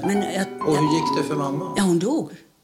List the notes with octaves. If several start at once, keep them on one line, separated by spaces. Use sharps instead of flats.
G5
B2 F#5
G3
G3 C6
B5
B2 A#5
B5
C#3
F#3
F#3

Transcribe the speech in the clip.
Men jag, Och hur gick det för mamma? ja, hon dog.